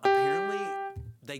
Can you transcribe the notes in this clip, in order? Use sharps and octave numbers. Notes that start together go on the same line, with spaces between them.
G4